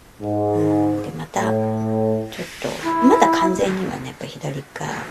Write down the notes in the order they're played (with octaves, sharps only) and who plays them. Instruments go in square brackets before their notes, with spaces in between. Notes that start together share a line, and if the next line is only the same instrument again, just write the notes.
[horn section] G#2
A2
[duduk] E4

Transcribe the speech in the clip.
うんでまたちょっと。まだ完全にはねやっぱ左側。